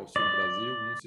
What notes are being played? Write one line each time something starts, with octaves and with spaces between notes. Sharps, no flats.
D5